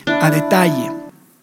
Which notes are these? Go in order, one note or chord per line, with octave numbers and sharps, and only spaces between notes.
D4 E4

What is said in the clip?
a detalle.